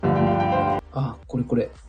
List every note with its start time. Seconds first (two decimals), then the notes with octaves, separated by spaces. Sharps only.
0.03 G2 D3 F3 A3 F5
0.16 G5
0.27 F5
0.40 G5
0.52 C5 F5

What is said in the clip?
あ、これこれ。